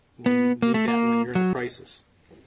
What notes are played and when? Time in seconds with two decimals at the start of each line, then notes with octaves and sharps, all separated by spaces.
0.26 B3
0.62 A#3
0.74 A3
0.88 A#3
1.35 F#3